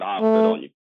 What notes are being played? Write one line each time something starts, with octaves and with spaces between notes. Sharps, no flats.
A3